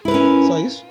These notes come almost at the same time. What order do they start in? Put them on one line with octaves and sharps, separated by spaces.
E4 B4 A#4 C#4